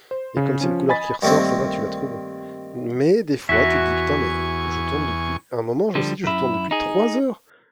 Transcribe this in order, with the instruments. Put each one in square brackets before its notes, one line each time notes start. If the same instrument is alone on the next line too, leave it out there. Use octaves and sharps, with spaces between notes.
[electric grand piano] C5
C#3
F3 C#4
D#5 G#5 B5 A6 B6
[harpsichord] G2 D#3 A3 A#3 C4
[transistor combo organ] E2 G#5 C#6 [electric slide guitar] F#4 E5
[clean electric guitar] D3 F3 G3
F#2 E4
D#4 G#4